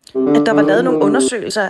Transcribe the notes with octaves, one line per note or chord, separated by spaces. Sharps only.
C3
D3
D3
D#3
F3
D#3
D3
C3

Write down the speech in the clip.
at der var lavet nogle undersøgelser.